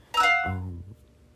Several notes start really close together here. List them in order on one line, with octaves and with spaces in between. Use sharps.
A#5 E6 F#5 F5